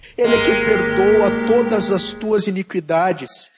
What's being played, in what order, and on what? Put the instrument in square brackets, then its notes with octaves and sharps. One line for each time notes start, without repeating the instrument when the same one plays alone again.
[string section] G#1 G4 B6 [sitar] G#3 [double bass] A#3 [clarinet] A#4